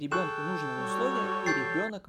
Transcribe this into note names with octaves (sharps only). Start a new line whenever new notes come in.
G#4 A4 G5 C#6 F#6 E7
G3 F#4 C#5
G4 G6 A6 C7